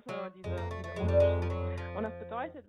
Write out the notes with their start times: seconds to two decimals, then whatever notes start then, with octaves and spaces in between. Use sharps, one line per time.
0.09 F#3
0.44 F2 G#3
0.58 A#3
0.71 A3
0.84 A3
0.96 F2 G#3
1.08 G3
1.20 G#3
1.42 F3
1.50 F#3
1.78 F3